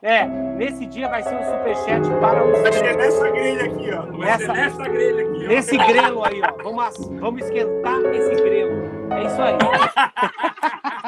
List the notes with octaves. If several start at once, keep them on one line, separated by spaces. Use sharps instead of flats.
C2 C3 E3 C#5 E5
D#5 F#5
C#5 E5
C5 D#5
G#4
E1 D#2 D#3 F#3 F#4
G#4
G#4 C5
C5 D#5
A4 C#5
C#5 E5
C5 D#5
A4 C#5
G#4
G#4
E1 E2 D#3 F#3
F#4
G#4
F#4 A4
E2 D#3 F#3
G#4 C5
C#2 C#3 F#3
A4 C#5
F#4 A4
A4 C#5
A4 C#5
G#1 G#2 E3
D#5 F#5
C#5 E5
C5 D#5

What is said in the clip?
É, nesse dia vai ser o superchat para os Vai ser três. nessa grelha aqui, ó. Vai ser Nessa- nessa grelha aqui, ó. Nesse grelo aí, ó. Vamos, vamos esquentar esse grelo. É isso aí.